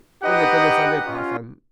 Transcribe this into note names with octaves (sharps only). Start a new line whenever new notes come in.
D#4 G4 B4 D#5 F#5
C#4 F4